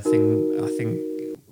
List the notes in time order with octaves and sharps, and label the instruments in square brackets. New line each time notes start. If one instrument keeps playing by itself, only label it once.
[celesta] D#4 F#4 A#4